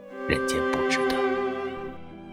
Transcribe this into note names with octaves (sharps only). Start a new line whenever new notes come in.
C4 G4